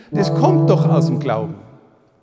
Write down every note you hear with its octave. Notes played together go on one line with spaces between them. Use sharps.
D3 E3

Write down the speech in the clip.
das kommt doch aus dem Glauben.